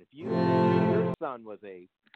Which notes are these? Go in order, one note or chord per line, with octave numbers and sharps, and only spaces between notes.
A2 C3 F3 A3